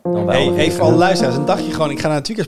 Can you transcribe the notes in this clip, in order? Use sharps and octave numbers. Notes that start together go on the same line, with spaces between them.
F3
F3
F3
A#3
D#4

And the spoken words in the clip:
Dan bij Hey, even voor alle luisteraars, een dagje gewoon, ik ga naar een Tweakers